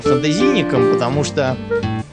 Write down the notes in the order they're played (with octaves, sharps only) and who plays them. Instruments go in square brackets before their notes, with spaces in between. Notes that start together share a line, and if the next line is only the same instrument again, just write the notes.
[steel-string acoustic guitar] D4 [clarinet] A4
[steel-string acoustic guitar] F3 [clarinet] G4
[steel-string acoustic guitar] A#3 [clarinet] G4
[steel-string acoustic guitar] G2
A3
[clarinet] A#4
[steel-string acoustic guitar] A2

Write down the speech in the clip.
фантазийником, потому что